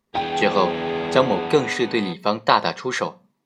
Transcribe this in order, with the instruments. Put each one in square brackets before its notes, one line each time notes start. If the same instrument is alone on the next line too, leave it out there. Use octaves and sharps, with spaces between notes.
[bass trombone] E2 [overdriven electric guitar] B3 D4 [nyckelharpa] G#4 [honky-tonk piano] G5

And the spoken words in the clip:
之后，张某更是对李芳大打出手，